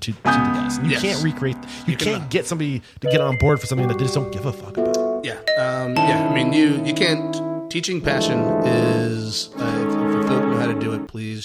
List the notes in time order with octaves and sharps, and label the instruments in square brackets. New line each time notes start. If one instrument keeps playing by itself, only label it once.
[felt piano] C#2 B3 G#5 D#6 G6
[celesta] B4 D#5 F#7
C7
[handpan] G3 F#4 G4
[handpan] B3 F4 F#4 [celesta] A4 E5
[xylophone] D#5
[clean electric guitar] D#3 C#4 [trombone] E4 [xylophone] A5
[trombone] E4
[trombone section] D2 G2 E3 F3 G#3 A3
[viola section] D#3 G#3 C#4 D#4 A4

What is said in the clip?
to to the guests, and you Yes. can't recreate. You, can't cannot. get somebody to get on board for something that they just don't give a fuck about. yeah, um, yeah. I mean, you you can't. Teaching passion is uh, if, if folk know how to do it, please